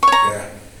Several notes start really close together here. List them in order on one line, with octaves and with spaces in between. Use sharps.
C#6 C#5 A#5